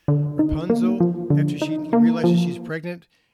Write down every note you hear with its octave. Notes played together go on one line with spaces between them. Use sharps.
D3
D#4
A#3
F3
D3
D#4
A#3
F3